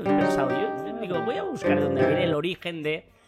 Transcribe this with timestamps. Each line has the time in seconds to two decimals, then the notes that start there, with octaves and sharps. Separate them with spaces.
0.06 D3 G3
0.21 F#3 D#4 G5
0.50 G4
1.14 G4
1.62 G2 F3 D5
1.99 C3 D#3 E3 E4